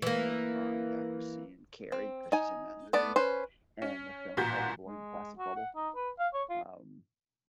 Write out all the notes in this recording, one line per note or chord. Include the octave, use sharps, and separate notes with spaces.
E3 A#3
C4
D#4 G#5
A3 B3 D5
C#4 B4 C5
C#4
A1 A#2 F#4 A#5 G6 B6
G#3
F#4
F#5
D#4
B4
F5
C#5
F4